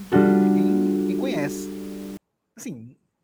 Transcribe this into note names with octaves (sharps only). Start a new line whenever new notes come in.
G3 D4 F4 F#4 A4